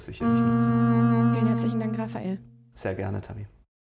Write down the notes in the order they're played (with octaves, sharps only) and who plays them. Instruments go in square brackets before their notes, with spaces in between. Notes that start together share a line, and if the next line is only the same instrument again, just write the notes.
[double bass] B2 A#3